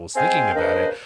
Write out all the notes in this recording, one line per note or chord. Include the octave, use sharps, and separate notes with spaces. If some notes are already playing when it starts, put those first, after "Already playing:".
G#3 C4 C5 F5 G5 G#5
C#3 A#3 D4 B4 C5 D#5